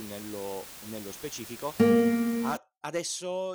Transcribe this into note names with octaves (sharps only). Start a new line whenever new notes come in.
A#3